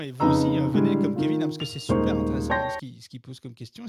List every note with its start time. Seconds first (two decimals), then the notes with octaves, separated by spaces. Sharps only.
0.20 F2 C#3 D#4 B4 A#5 E6
0.74 A2 D3 G3 G#3
1.16 D#3 F4
1.60 F7
1.89 D#1 G#3 A#3 D#4 C5 C#6
2.50 C#5 G5 A5 C6 G6 A#6